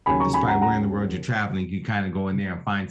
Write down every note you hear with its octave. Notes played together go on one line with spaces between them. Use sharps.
D#2 C#3 F#3 G#5 B5
A#5 C#6
G#5 B5
F#5 A#5
F#5 A#5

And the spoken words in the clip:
despite where in the world you're traveling, you kind of go in there and find